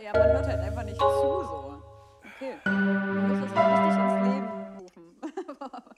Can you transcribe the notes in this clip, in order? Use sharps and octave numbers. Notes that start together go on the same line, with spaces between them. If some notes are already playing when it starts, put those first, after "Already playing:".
D#2 G#2 A#4 D#5 F6
G#4 C#5 G#5 C6 C#6
G3 F#6
E5 F5 B5